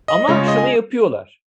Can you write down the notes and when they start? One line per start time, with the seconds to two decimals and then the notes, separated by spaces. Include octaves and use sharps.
0.08 D#5
0.28 C#3 G#3 C#4 F4 C#5
0.48 D#5
0.58 G#5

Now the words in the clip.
Ama şunu yapıyorlar.